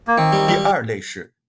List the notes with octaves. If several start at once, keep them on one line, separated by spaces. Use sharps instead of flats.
A#3
D#3 C4
G3
G3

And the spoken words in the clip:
第二类是。